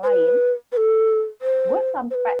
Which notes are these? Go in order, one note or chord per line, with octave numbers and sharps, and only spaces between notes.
C5
B4
B4
A4
C5
C5
B4